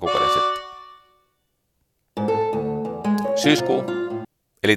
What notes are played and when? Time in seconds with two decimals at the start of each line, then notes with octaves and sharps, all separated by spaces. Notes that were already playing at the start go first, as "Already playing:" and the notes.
0.06 F#4 D5
2.17 G#2
2.28 A4
2.53 D2
2.85 E2
3.04 G#3
3.24 C#5
3.44 F4
3.58 C3
3.71 G3
3.88 F4
4.10 A2